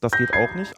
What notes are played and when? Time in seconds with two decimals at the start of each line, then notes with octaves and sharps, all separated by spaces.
0.13 G6 A#6
0.33 G#6 C7